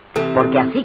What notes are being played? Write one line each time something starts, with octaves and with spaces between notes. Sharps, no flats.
C3 E3 A4
A4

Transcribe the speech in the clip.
Porque así